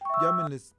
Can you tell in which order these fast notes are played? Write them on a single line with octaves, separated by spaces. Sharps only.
G5 C#6 E5 E6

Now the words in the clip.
Llámenles.